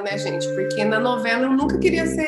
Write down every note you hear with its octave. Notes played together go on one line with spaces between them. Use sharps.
D3 C5
C2 G#3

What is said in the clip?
né, gente? Porque na novela eu nunca queria ser